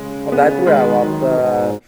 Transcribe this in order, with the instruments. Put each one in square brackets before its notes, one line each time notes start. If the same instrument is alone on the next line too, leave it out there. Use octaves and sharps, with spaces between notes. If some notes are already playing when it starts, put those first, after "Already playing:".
Already playing: [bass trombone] C#3 [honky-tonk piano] G#3
[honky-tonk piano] B3
[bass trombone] D#3 [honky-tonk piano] G#3
[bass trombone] D#3 [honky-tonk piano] F#3
[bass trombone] G#2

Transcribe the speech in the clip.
Og der tror jeg jo at